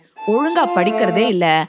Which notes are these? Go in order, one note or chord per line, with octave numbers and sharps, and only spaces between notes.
A5
F4
A3 F5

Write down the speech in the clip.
ஒழுங்கா படிக்கிறதே இல்ல.